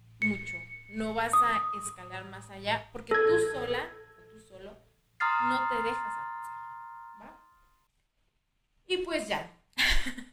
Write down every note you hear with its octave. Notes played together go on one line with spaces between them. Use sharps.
C#7
D#6
A4 G#6
A#5 C6 D#6 F6 A6 C7